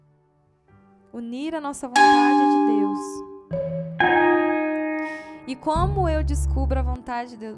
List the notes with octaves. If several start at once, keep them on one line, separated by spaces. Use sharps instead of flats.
D4 G4 G#5 C6
E3 C#5
D#4 F4 F#5 G#5 G6
C#2